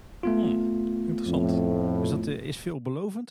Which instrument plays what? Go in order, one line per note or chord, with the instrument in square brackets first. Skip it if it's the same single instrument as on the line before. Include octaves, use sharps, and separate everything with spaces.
[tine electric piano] A3 B3 F4
[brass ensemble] F2 A2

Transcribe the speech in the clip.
Hmm, interessant. Dus dat is veelbelovend.